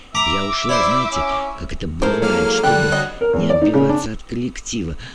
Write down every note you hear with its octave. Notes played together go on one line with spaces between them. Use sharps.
E5 A#5 B5 D6
E4 C5 D5
C#4
G#3 E4 A4 A#4 C5
F#3 A#3 F6
D3 G3 G4 F#6
F#4 C#5 D#5
A#4
E2
D5
D#4
C#3
D4